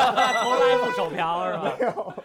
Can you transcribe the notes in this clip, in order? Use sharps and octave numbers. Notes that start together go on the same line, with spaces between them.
B6
B4